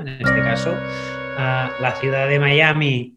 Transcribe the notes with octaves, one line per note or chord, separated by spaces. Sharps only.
C2 C4 A#4 B4 C#5 D5 F6 A#6